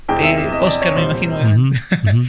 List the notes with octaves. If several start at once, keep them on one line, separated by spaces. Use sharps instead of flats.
E2 C3 E3 G#3 C4 G5
E5
E5
D#5
D5
C#5
C2 A#2 G3 C5